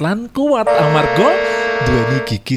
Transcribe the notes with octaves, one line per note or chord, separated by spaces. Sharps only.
A3 A#3 D5 F5 A#5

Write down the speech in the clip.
lan kuat amarga duweni gigi